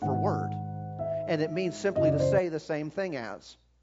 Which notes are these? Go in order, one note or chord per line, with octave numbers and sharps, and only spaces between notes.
G#2 D#3 F#5
E5
F#2 C#3 E3 D#5
D5
C5